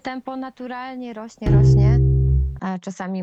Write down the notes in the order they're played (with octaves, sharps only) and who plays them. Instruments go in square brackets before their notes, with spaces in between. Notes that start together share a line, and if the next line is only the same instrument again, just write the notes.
[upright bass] C2